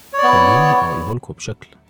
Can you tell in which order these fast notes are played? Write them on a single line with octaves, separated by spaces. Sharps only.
C#5 D5 B3 E4